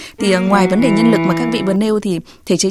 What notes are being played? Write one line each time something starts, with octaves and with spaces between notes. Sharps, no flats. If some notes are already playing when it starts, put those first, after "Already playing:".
A#3
F#3
E3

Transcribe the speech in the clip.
thì à, ngoài vấn đề nhân lực mà các vị vừa nêu thì thể chế